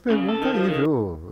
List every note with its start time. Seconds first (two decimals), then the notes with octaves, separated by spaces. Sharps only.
0.10 C#3
0.28 A4
0.42 D#3
0.54 F3
0.69 D#3